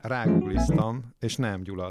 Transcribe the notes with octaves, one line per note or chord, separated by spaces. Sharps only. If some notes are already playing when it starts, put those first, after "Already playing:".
E3 F3 G#3 A3 C#4 F4
F#4
A#1 A#3 C4 E5 G#5
D3 E3 F#3 D4 D#4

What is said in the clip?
Rágugliztam, és nem, Gyula.